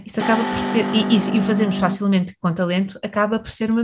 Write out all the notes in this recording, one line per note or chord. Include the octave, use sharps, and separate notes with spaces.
G3 B3 G4 C5 G#5 A5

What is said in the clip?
Isso acaba por ser, e, e, o fazemos facilmente com talento, acaba por ser uma